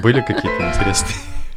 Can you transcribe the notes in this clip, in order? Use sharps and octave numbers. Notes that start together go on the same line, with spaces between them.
E5 G#5
A3 B4 C5 B6
D#2 F4 E5 D7 D#7
F1 G5 F6 D7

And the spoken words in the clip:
Были какие-то интересные?